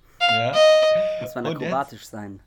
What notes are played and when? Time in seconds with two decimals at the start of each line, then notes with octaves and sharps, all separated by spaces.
0.21 F5
0.55 D#5